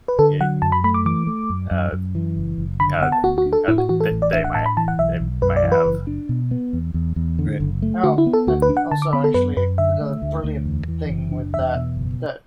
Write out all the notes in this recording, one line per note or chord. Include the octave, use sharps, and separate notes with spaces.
B4
D3 A4
F#3 F#5
F#2 A5
B5
A3 B5
D6
E3 D6
A3
F#2
F#2
F#2
E3
F#1
F#1
D3 B5
B3 F#5
A5
D2 F#4
F#4
D4
A4
A2 E4
F#4
E3 F#4
A4
A1
D5
D4 E5
F#5
A2 A5
B5
E3 A5
F#5
B1 E5
B1
F#2 B4
D5
E3
B4
F#1
D4
B2
B3
E2
E2
E2
D3
F#1
A3
D3 F#4
E4
B3
A4
D2 F#4
B4
D4
F#5
D3 A5
D6
B3 B5
A4
F#2 B4
F#2 B4
D3 E5
A3
D2
D2
E2
E3
F#1
D4
E2 E5
B2
F#1